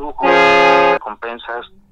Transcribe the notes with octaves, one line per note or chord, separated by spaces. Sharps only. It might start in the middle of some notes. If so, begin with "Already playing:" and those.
F3 C#4 G#4